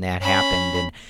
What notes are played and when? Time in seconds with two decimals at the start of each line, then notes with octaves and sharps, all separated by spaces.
0.21 C#4 B5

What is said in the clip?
that happened. And